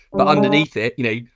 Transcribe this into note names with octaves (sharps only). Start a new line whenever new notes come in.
G3 D4
G#3